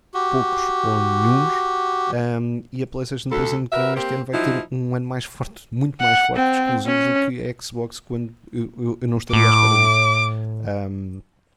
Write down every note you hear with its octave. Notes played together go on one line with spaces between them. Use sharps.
F#4 G4
D2 A4
F#4 A#4 B4 E5
A#3 C4 G4
F3 F#3 D#4 E4
F#5
C4
C#4
A2 D6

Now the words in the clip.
poucos ou nenhums, um, e a PlayStation, parecendo que não, este ano vai ter um ano mais forte, muito mais forte de exclusivos do que a Xbox, quando eu, eu, eu não estaria à espera disso. Um,